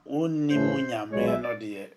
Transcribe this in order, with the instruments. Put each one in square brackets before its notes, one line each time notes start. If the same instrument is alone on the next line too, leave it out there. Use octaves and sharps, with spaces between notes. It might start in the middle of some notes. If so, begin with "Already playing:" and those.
[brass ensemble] A1 G2 E3 A3 C#4 [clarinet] C5
[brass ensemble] B1 B2 G#3 [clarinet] C#5
[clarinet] E5
D5